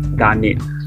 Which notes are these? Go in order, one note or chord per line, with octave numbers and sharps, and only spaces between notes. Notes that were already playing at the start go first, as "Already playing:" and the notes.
D1 G1 B2